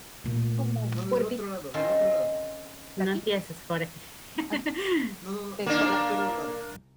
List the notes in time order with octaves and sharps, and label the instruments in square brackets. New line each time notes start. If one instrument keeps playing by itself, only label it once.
[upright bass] A#2 A3
[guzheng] D#3 C4 C#4 F4 A4 C5
[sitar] A#3 D4